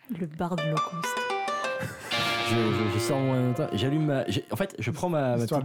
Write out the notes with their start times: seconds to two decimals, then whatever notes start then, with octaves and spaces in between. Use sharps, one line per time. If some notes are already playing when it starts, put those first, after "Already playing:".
0.58 D5
0.77 D6
1.03 B4
1.17 B4
1.30 G4
1.48 D5
1.64 C5
2.12 F4 D5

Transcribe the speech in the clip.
Le bard low cost. je, je, je sors mon en même temps. J'allume ma. j'ai- En fait, je prends ma, ma petite.